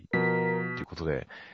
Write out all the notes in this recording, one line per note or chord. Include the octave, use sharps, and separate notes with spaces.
B2 F3 A#4 B6